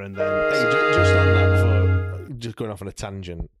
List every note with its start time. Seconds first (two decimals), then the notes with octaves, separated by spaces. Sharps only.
0.19 D#3 G#4 D#5 F5
0.97 F#2